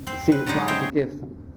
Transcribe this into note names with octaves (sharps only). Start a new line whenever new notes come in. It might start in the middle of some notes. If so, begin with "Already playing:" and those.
C4 C5
B4
D3 F#3 G#3 D#4 G#4
G#4 C5 C#5 D#5 E5 G5